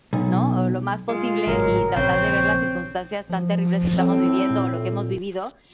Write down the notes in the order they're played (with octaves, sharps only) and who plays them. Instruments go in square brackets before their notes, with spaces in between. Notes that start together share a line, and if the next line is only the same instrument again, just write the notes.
[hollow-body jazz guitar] B1
[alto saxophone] G#3 [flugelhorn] F4
[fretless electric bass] G#1 A2 C#3 [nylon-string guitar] F#3 [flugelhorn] A#4
[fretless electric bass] A#1 [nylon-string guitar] C#3 E5 [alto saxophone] C4 [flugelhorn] C#5
[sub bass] F3
[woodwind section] A2 C4
[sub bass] A#2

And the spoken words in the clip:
¿no? O lo más posible y tratar de ver las circunstancias tan terribles que estamos viviendo o lo que hemos vivido,